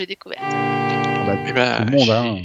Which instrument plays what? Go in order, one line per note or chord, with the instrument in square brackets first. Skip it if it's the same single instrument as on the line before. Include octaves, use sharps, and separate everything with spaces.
[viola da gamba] A#2 D3 G4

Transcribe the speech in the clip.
l'ai découverte à l'époque. Ah bah, Eh ben, Tout le monde, hein.